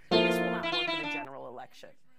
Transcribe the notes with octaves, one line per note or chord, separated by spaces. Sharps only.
F3 A#3 E4 F4 A4
E4
F4
E4
D4